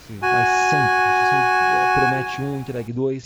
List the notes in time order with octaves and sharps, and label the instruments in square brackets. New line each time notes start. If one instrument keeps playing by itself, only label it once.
[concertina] F#4 G#5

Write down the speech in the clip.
Sim. Mas sempre. Se você é, promete um, entregue dois.